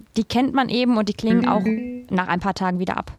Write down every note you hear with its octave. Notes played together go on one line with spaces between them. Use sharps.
F#3
B3
F#3
A3
B3